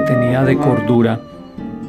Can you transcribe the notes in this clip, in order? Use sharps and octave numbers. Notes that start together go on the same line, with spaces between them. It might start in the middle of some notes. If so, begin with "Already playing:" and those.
Already playing: D#5
G3
F2
F2 D5
F4
D3
D#5
D4 D5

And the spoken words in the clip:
tenía de cordura.